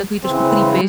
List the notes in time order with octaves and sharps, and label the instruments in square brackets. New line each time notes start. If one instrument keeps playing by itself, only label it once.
[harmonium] C#3 E3 [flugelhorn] C4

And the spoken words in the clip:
takový trošku creepy, Jo.